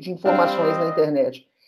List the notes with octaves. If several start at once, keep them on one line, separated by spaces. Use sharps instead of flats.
G3 C4 D4 F5
D#5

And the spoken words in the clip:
de informações na internet,